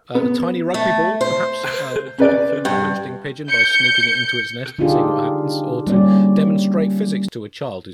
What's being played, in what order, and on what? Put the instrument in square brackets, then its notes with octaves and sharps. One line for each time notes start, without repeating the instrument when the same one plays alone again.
[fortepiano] B3
[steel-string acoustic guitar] A3
C5
[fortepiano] C#4 B4 D5
[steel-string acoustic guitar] G2
[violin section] G6 C#7
[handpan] D3 D4 D#4 F4 G4 G#4
G3 A#3 C#4 D5